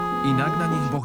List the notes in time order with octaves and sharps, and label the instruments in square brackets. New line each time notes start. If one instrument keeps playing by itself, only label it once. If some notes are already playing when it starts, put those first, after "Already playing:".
Already playing: [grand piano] F3 [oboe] G#4
[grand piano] B3
E3
A3
B3